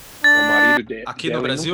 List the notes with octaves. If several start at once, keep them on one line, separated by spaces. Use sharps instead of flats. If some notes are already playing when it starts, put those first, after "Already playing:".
D4 A6